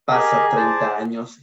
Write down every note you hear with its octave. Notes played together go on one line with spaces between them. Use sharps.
G4 G#4 A#4 D#5
C5 D5 A5